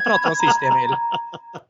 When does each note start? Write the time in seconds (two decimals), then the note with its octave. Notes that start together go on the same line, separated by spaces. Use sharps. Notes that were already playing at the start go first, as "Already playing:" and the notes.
Already playing: G#6
0.14 B5
0.40 A#5
0.65 A#5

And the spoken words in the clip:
pratade om sist Emil?